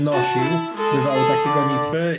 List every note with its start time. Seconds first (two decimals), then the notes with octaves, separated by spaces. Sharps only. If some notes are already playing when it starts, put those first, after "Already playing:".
0.11 F#4 A5
0.41 E4
0.75 G#3 A4
1.10 G#4 A4
1.42 D3 D5